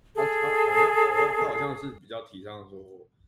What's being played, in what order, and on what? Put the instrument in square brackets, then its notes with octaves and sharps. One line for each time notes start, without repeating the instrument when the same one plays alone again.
[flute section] G#4 A4